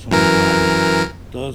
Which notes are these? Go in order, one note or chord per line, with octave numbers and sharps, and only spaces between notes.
F#2 E3 A#4